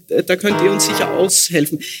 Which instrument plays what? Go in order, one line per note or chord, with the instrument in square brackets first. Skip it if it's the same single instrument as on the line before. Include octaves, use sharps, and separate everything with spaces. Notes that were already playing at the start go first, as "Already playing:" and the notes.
[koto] D#3 E3 A#4 [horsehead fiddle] D#4 G#4
[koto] A#2 G3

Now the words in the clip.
äh, da könnt ihr uns sicher aushelfen.